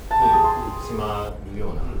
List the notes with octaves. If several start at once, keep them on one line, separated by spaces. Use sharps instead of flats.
A5
G4
G#4
C6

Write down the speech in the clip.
にうん。閉まるような、うん。